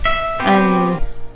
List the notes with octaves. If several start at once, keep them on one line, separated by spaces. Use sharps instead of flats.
E5
B3 C4 G4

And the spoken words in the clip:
嗯，